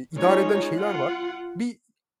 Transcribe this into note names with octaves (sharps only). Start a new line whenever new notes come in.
G#3 C#4 D#4 F4 C#5
F4 F#5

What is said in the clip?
idare eden şeyler var. Bir